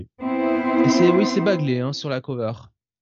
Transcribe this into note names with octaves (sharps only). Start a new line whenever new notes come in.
B3 C4 E4 C5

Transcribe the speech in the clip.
c'est oui, c'est Bagley hein, sur la cover.